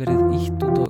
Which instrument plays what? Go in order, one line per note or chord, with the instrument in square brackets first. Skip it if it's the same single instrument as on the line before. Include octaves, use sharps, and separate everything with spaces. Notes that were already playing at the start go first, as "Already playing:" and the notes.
[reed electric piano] F2 E3 F4
G4
C3 F3 F4